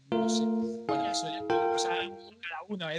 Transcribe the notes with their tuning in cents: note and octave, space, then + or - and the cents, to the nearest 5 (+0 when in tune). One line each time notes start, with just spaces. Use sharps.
A3 +25 F4 +0 A#4 +0
E4 -40 G#4 +25 F5 +0
F4 +0 A#4 -35 G5 +0